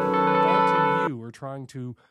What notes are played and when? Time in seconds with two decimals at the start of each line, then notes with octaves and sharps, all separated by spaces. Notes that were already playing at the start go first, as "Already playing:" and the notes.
Already playing: D#3 F#3 C#4 A4 B4 C#5
0.14 A4
0.27 B4
0.35 A4
0.48 B4
0.54 A4
0.75 A4